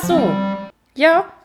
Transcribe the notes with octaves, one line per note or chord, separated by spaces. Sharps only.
F3
C4
G3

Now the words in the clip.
so. Ja.